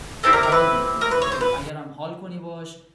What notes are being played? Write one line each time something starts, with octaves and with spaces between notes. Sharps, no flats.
A3 C4 E4 G4 A4
A#4
A#4
B4
A#4
B4
C#5
C5
B4